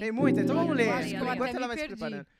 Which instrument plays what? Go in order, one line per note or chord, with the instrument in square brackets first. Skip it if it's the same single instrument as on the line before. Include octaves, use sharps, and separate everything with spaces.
[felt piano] B2 F3 C4 C#4 D#4 G4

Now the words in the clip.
Tem muita? Então Leia, vamos ler. eu acho que eu Enquanto até ela me vai se preparando.